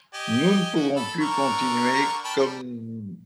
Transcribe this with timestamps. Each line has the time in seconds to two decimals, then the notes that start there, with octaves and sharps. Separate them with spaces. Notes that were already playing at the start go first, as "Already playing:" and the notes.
0.14 G4 D#5 G#5
0.76 F#4
0.96 A4 B5
1.21 D3 A#4 C#6
2.24 G5 A5 B5
2.37 G3